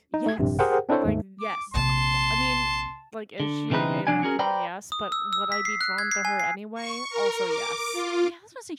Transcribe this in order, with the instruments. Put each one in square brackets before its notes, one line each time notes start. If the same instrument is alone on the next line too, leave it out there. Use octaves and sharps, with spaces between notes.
[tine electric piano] D#4
A3 G#6
A#1 G2 C3
G4 G#4 A#4 C5 F#5 G5
C4 D4 E4 A4 C5 C#5
D#2 G#2 A3
[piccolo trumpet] D6
[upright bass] A#1 C3 [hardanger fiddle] A5 [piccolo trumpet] C6
[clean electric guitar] D3
B1 C#3 E3 C4 D#4 B4
C2 C#3 F3 D4 D5 G#5
C#4 F#4 G#4 A#4
B4 C5 D5 G5 A#5 B5
[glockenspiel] D#6
E6
E6
B6
C7
F#6
G#6
C7
G#5
C7
[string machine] C#6
A#4
D6
F4